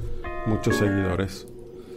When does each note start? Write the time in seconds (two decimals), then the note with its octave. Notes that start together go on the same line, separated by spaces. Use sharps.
0.24 F4 D#5
0.70 A#3 D4 G#4 C#5
0.86 F#4 D5 F5 G#5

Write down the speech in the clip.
muchos seguidores.